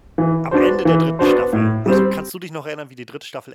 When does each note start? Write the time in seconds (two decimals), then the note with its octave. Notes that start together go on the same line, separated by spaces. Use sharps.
0.18 E3
0.51 B3 D4 F#4 C5
0.85 E3
1.19 B3 D4 F#4 C5
1.53 A2
1.86 G3 C4